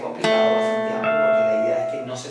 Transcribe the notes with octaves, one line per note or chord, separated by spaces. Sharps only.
A3
E5 F5